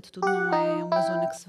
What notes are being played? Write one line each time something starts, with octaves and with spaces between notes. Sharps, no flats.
G4 F#5
D#4
E4 G5